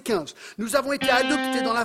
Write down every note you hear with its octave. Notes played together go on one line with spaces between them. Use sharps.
C4